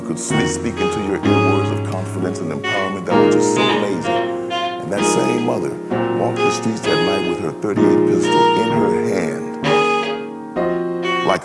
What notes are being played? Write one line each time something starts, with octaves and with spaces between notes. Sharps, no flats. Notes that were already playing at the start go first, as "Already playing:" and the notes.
Already playing: F3 A#3 C#4
F2 D#3 F#3 F#4
G#4
G#2 F#3 C#4 G#4
G#3 C#4 F#4
F#4
A#2 G#3 A#3 D#4 A#4
G#3
F#3 A#3 C4 F4
F4
F3 G#3 D#4 G#4 A#4
A#2 F#3 C4 F#4
G#4
F3 C4 D#4 G#4
A#2 F3 G#3 D#4
A#4
D#3 A#3 F4 G#4
D#3 F#3 A#3 C#4 G#4
F3 C4 F#4 C5 D#5
F#4